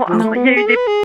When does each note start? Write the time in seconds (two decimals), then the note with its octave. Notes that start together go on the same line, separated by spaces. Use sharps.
0.09 F3
0.24 A3
0.35 B3
0.46 C4
0.57 G#4
0.67 A4
0.77 B4
0.87 G#4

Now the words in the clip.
il y a eu des.